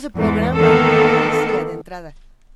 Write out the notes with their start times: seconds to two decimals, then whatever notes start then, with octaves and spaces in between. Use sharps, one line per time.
0.15 E2 G#2 E3
0.54 D#3 A#3 B3 A4